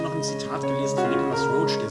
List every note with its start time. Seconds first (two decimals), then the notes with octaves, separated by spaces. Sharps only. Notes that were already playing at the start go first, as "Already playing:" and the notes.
Already playing: C#3 D#5
0.11 G#3
0.28 C#4
0.46 C#3
0.63 C#3 C#5
0.81 G#3
0.97 C#4 F#4
1.05 F4
1.13 C#3 F#4
1.32 C#3 A#4
1.49 G#3
1.66 C#4